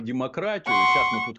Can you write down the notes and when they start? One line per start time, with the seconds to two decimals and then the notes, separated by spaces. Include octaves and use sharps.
0.67 F#5 C6 C#6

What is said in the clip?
демократию, сейчас мы тут